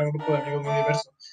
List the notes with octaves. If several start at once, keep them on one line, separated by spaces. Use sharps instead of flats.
D4 A#4
A3 D6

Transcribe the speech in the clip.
un grupo de amigos muy diverso.